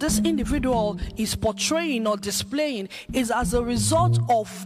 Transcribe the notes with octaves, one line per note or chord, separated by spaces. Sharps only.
G3
G#3
G3
G#3
G3
F3
G3
A#3
F3
G3
G#2
A#2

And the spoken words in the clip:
this individual is portraying or displaying is as a result of